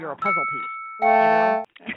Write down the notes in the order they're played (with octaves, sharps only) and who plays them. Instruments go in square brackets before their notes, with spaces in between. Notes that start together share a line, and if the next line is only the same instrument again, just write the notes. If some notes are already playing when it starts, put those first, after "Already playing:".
[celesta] E6 C#7
[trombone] A3 [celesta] F5 G5 C#7